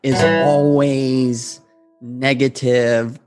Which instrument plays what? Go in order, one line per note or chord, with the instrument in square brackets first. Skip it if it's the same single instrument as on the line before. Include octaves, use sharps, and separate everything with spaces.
[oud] F#3
E3